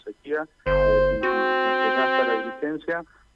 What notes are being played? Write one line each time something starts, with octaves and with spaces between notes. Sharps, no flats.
G1 C5
C4 F#4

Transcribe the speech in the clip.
sequía, eh, y, desgasta la dirigencia,